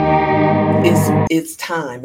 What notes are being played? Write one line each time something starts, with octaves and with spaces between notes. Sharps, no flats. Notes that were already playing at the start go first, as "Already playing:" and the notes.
Already playing: D#2 D#3 A#3 D#4 G4
G#2 D#3 G3 B3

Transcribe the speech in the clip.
It's it's time.